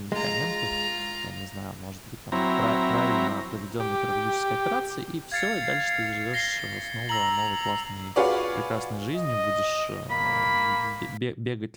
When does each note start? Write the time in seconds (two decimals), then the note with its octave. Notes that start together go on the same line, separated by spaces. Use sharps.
0.12 G#3 F4 A#5
2.32 F#3 C4 E4 A#5
3.80 G4
5.32 F5 G#6 A6 C#7
6.34 A#6 C7 G7
7.09 A#5 E6 F#7
8.16 F4 F#4 G#4 B4 C#5 D5
9.15 D#5
10.11 A#3 B5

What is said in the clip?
медикаментов, я не знаю, может быть, там правильно проведенной хирургической операции, и все, и дальше ты заживешь э, снова новой классной, прекрасной жизнью, будешь э, бегать